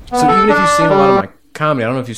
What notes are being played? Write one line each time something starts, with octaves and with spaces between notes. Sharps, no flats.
B3
A4
D4
G3